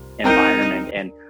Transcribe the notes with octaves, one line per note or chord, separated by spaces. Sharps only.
C4 D#4 A#4 G6